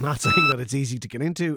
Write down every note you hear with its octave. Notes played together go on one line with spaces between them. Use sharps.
E6